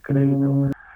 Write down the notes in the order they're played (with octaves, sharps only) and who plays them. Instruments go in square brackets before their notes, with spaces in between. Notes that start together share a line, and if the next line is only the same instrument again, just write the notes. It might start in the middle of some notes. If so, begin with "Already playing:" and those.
[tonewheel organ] C#3